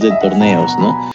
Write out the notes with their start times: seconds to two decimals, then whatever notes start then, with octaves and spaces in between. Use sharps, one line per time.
0.01 D#5
0.10 E5
0.21 F#5
0.31 G#5
0.40 B2 F#3 B3 F#5 A#5
0.59 F#5 A#5
0.80 G#5 B5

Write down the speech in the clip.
de torneos, ¿no?